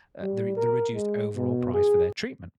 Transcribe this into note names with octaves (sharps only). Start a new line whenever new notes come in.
G3
A#4
G#3
B2
G#4